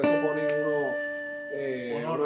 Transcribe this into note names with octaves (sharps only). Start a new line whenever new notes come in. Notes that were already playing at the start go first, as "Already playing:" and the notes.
D4 D5